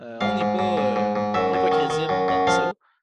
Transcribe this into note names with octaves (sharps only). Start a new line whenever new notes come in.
G#2 F5
G#2
G#2
G#2
G#2
G#2
F#2 E5
F#2
D#3
D#3
F#2
F#2
F3 F5